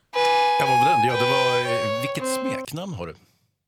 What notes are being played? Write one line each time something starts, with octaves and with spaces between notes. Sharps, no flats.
B4 G#5
G#5
B4 G5
C#5
C4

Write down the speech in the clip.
Ja, vad var den? Ja, det var, eh, vilket smeknamn har du?